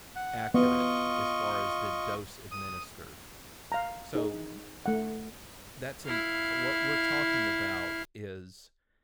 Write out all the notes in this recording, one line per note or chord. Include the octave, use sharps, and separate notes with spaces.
F#5
B3 F4 D#5 C#6
D#6
F5 A#5
D#4 G#4
A3 F#5
E4 F5